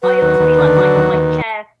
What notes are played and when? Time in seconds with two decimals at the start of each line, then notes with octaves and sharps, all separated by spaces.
0.02 F#3 B4
0.22 D#2
0.40 D#2
0.58 D3
0.77 F#3
0.96 D#2
1.14 D#2